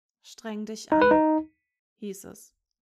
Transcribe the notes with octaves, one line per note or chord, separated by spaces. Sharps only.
D#4
B4
D#4